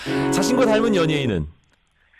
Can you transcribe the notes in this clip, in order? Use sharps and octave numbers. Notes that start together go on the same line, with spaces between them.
C#3 E3 F#3 B4